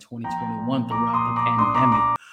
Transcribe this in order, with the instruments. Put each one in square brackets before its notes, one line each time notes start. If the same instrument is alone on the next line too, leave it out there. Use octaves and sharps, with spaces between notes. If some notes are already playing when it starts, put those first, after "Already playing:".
[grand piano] F3 G5 A#5
A#2
A#2 A#5 D6
C6 D#6
A#2
A#5 D6
D4 C6 D#6
A#5 D6
A#5 D6